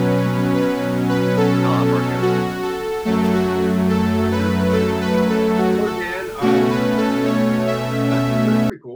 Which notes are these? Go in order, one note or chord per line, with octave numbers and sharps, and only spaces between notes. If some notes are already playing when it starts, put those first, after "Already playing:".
Already playing: B2 F#3 C#4 B4
B4
B4
A4
F#4
A4
F#2 F#3 A3 A4
F#4
A4
B4
A4
B4
A4
F#4
A4
B2 A3 C#4 F#4
B4
A4
C#5
E5
E5